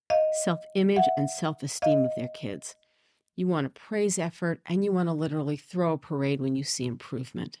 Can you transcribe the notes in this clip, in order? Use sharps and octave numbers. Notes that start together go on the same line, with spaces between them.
D#5 F5
E5 F#5
D#5 F5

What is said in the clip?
self image and self esteem of their kids. You want to praise effort and you want to literally throw a parade when you see improvement.